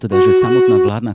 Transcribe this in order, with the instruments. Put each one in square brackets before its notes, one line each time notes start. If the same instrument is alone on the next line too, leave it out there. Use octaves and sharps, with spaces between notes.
[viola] F#4
F#4